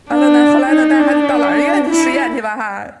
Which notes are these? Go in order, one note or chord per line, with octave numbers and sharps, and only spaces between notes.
D4
D#4
D4
E4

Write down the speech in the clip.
完了呢，后来呢，但是还得到老人院去试验去吧哈。